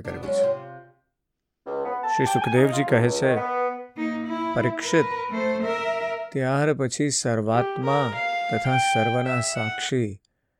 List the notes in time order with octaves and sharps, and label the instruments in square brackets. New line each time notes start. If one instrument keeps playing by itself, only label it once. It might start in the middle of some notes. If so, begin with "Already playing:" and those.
[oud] B3 D4
F#3 G#3 C#4
C3 F4
[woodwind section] C#2
B3
A5
G5
G#5
D#4
F4
C#2
C#2
D#3
B3
[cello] A#3 D#4
E4
A#4 B4
A3 C5
A#4 E5
[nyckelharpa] G4
A#4
F5
G5
E5
F#5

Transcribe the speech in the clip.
કરવી છે. શ્રી સુખદેવજી કહે છે, પરીક્ષિત, ત્યાર પછી સર્વાત્મા તથા સર્વના સાક્ષી